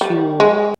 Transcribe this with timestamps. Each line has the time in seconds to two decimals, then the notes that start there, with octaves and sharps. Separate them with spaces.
0.01 G3
0.40 G#3